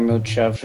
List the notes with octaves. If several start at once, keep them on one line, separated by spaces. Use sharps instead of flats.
A2
A2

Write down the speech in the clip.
meu de Chaves